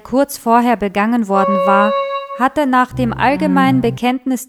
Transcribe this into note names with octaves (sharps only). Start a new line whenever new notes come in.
C#5
C2
F#3
C3